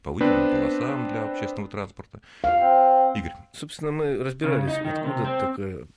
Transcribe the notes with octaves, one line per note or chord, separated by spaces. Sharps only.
B3 C4 D4 B4 C5
F5
C4
C#3
D#4
D#3
C3
C4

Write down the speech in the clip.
по выделенным полосам для общественного транспорта. Игорь. Собственно, мы разбирались, откуда такая